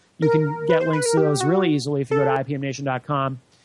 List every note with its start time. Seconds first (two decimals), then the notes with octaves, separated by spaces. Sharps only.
0.22 A#4
0.70 B4
0.81 C5
0.93 B4
1.06 A#4
1.17 G4
1.41 F#4
2.11 A4